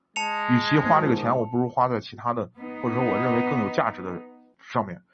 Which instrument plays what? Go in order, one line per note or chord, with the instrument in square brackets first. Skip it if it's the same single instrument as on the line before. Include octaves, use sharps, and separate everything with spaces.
[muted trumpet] G#3 [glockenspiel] A5 C#7 F7
[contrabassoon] G#2
[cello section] B3 D#4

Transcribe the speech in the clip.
与其花这个钱，我不如花在其他的，或者说我认为更有价值的上面。